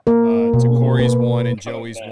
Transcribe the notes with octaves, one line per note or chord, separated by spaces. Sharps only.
A#3 A#4
B2
A#3 B4